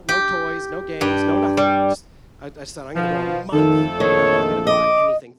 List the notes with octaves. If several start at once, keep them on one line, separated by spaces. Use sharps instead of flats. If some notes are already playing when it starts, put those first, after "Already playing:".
G4
G2 G4
G3
B2 F3
F2 D#3 A3 A4
A#1 D#3 C#5
D#5 D6